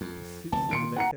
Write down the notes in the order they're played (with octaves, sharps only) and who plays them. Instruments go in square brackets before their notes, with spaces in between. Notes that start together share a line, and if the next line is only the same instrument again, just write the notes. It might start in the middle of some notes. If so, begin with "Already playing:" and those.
[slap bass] F2
[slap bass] F1 D2 [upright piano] A5
[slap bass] A#2 D#3 A#3 [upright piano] C6 C#7 D7
[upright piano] F#5 A#5 C#7